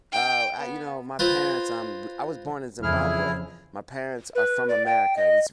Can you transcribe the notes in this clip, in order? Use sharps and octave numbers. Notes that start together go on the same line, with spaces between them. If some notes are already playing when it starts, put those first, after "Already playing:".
G5
B3
C4 F4 B4
F2 C#3 E3 E4 G#4 F6
B4
D5
G5
D#5